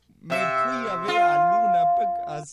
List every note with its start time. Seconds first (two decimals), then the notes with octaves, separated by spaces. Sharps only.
0.30 C3 E5
1.08 F4